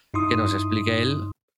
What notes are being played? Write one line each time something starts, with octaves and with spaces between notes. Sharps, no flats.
G2 D#4 E4 C6 D#6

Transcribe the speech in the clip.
que nos explique él